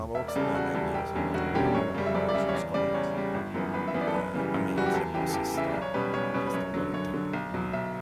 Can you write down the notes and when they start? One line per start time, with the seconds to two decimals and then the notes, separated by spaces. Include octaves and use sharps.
0.15 E1 E5
0.28 D5
0.35 E2 C#3 G3
0.41 A4
0.55 E1 F#4
0.74 E2 C#3 G3 A4
0.94 E1 G4
1.15 E2 D3 G3 C#4
1.34 E1 F#4
1.54 E2 D3 G3 C#4 G4
1.65 D5
1.75 F#2 C#5
1.94 C#3 G3
2.06 E5
2.14 F#2 D5
2.29 D5
2.34 C#3 G3 E5
2.49 C#5
2.54 E2 D5
2.74 C#3 G3 D5
2.94 E2 C#5
3.14 C#3 G3
3.34 G1
3.54 F#2 E3 B3
3.74 G1 B4
3.87 E5
3.94 F#2 E3 B3
4.01 D5
4.07 A4
4.14 F#2 B4
4.34 C#3 E3 G3
4.54 F#2
4.74 C#3 E3 G3 F#4
4.86 G4
4.94 E2 A4
5.14 E3 G4
5.18 C#3
5.29 A4
5.34 E2 G4
5.54 C#3 E3 E5
5.70 B1 D5
5.82 C#5
5.94 B2 G3 C#4 B4
6.14 B1 C#5
6.34 B2 G3 C#4 B4
6.47 B4
6.54 F#2 C#5
6.74 D3 F#3
6.93 F#2 C#5
7.13 D3 F#3
7.33 B1
7.54 B2 F#3
7.73 B1 E5